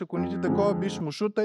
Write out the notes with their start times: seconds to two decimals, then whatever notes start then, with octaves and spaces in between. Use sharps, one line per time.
0.16 F2
0.47 D3 F3 G#3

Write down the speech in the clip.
ако не ти такова биш мушута